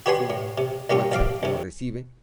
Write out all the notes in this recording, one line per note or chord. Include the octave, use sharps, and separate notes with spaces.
F#4 G4 B4 C#5 G#5 C6
A2
C3
C2 A#3 C#4 G4 C#6
A1 F3 F5 D6
D#2 C3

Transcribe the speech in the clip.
su WhatsApp lo recibe